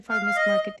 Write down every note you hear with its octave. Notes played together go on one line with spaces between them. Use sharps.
F5
F5
D#5